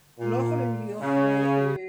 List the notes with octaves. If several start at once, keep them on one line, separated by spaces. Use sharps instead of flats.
A#2
C#3